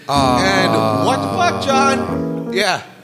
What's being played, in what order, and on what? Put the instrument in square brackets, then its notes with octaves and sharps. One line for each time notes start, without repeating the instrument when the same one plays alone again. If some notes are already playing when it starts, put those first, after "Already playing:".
[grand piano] E2 C#3 G#3
C#3 E3 G#3
C#3 E3 G#3
A#2 G3 A#3 D#4 G4
A#2 G3 A#3 D#4 G4
E3 A#3 C#4 G#4
A#3